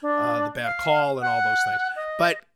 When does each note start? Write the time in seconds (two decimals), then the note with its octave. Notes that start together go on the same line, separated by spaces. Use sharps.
0.02 D4
0.64 F5
1.21 F#5
1.96 D#5